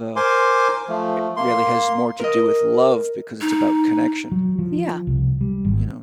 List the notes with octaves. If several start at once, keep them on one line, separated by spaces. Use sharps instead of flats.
A#4 C5 G#5 C6 D6
F3 A3
A#3 C6
A#4 D#5
D#4
F#3
F3
C2
G3
G#1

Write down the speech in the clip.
a it really has more to do with love because it's about connection. yeah, You know,